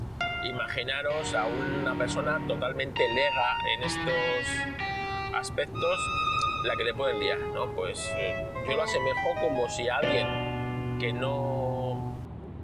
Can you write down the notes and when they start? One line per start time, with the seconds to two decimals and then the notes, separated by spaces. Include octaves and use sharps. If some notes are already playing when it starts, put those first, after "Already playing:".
0.21 F5
1.10 D3 F#3 A#4
2.97 A#5
3.84 E3
4.09 C#4
4.80 G4
5.76 D#6 E6
6.95 G#4
7.97 C#5 E5
8.55 C5
8.68 A3
8.88 B5
9.17 G5
9.36 D#5
9.55 G#5
10.03 B2 D4 F4 D5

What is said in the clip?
Imaginaros a una persona totalmente lega en estos aspectos la que le pueden liar, ¿no? Pues eh, yo lo asemejo como si alguien que no